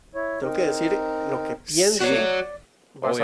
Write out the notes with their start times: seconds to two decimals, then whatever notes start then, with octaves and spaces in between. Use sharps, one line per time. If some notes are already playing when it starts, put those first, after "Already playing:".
0.15 E4 C#5
0.42 C4 D#4 A#4
2.00 F#4 C#5 D5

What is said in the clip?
tengo que decir lo que pienso Sí, basado